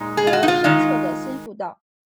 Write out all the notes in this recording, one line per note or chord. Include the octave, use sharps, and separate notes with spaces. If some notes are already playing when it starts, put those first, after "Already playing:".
Already playing: A#2 G#3 D#4
G#4
F4
F#4
D#4
F4
D#3 G#3 D#4